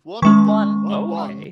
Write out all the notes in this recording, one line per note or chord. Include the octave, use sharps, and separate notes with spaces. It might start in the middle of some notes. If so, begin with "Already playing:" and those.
D#3 G#3 C#4 C#6